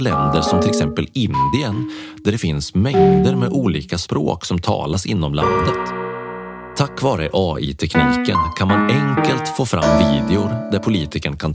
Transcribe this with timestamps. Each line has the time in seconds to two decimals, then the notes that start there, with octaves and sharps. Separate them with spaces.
0.10 G3 A3 B3 C#4 D6
0.46 A#3 G#4 D5
1.34 B5
1.72 D#4
2.93 F#3 G4 F#5
5.41 B1 A#4 D6
7.95 B3
8.35 C6
8.69 G#2
9.17 D#3
9.82 A3 C#4 D4 E4 A#4 B4